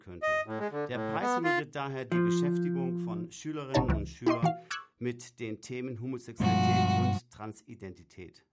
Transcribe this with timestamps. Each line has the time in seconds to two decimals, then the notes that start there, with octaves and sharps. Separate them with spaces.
0.22 D#5
0.46 A2
0.59 G#3
0.72 D3
0.93 A2
1.22 B3
1.44 F4
2.12 F3
3.74 G#1 B2 B3 D#4 C#5 A5
3.88 C#2 E3
4.26 E4 G4 D#5 C6
4.43 E3 F#4 F5
4.71 C#6 D6 E6 F#6 G#6
6.40 G2 B2 F3 G#3 F#4